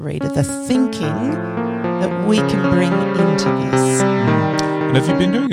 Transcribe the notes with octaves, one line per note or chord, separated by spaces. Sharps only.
C#4
C#4
A3
A2
F3
A#3
F3
F3
C#3
C#4
G3
G3
C3
C3
G3
D#3
D#3
D#3
C#4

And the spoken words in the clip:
reader the thinking that we can bring into this Mm. And have you been doing